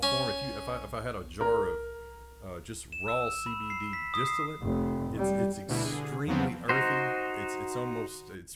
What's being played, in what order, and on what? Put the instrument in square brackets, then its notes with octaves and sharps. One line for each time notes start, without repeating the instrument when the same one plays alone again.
[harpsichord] C#4
[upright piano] A#4
[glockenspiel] E7
E6
B5
C7
B6
D#6
C7
[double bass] F1
G3
[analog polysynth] D2 B2 E4
D3 G#4
E2 F3 F#3 B3 C4
[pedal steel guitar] D#4 F#4 C5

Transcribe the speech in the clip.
form. If you if I if I had a jar of uh, just raw CBD distillate, it's it's extremely earthy. It's it's almost it's